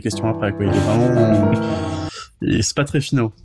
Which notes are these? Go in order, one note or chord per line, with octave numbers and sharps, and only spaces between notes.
G2 E3
F2 D3 F3
A2 E3 E5
A#4
F#2 D#3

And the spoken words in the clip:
questions après, quoi. Il est vraiment, et c'est pas très finaux.